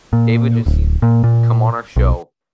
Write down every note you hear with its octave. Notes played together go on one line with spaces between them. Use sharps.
A#2
D1
A#2
A#2
B1